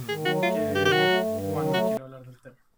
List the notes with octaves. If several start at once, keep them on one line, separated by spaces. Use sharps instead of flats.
D#3 G#4
F#3 F#4
A3 F4
G2
D#3 G4
G4
F#3 F#4
A3
G2
D#3
F#3
A3 F#4